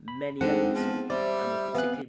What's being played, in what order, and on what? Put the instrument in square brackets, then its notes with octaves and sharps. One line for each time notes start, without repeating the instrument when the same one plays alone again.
[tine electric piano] B5
[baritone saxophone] D3 [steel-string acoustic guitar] G#3 C4 [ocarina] D#4 [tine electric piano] F#5
[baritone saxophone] F3 [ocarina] B3
[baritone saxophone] G3 [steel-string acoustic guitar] C5 [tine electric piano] D5 [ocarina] E5
[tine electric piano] B3 F#6 [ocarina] C4 [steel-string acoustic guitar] F5 G#5